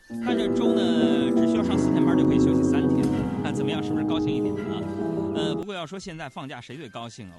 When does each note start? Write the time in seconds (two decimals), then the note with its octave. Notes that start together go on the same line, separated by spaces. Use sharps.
0.10 A#2
0.28 G3 B3 E4
0.46 A#2
0.64 G3 B3 E4
0.82 A#2
1.00 G3 B3 E4
1.18 A#2
1.36 G3 B3 E4
1.55 F2
1.73 C#3 F#3 B3 D#4
1.91 F2
2.10 C#3 F#3 B3 D#4
2.27 F2
2.45 C#3 F#3 B3 D#4
2.63 F2
2.81 C#3 F#3 B3 D#4
2.99 G#2
3.18 D#3 G#3
3.36 G#2
3.54 D#3 G#3
3.72 G#2
3.90 D#3 G#3
4.08 G#2
4.26 D#3 G#3
4.44 G2
4.63 E3 G#3
4.81 G2
4.98 E3 G#3
5.17 G2
5.35 E3 G#3